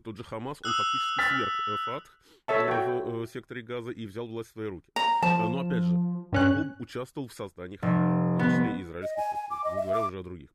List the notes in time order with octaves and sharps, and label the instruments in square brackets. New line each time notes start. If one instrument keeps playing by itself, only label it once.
[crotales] D#6 E6 F#6
[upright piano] F6 A6 B6
[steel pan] A4 C#5 E5 A5
F#4 G5
[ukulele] A#5
[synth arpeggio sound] F3 [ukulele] A5
[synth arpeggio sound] G2 C#4 F#6
[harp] F1
B3
[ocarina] D#5
G#5
G#5
D6
D#5
E5
D6